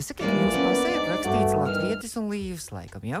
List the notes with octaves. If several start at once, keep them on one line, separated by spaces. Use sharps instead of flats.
D#2 E3 F3 G3 G#3 A#3 D5
A#3 B3 C#4 B4
G#2 D4
G2 A3 B3 F#4
D2 D#3 E3 F6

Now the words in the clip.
Sakiet, jums pasē ir rakstīts latvietis un līvs laikam, jā?